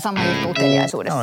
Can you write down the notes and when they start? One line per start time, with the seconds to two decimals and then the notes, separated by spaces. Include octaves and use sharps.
0.17 C#2 A2
0.56 C#3 E5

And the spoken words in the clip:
Sama juttu uteliaisuudessa.